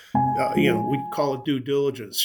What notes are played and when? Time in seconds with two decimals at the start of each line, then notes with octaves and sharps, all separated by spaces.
0.14 C3 G#5
0.54 F3 G#3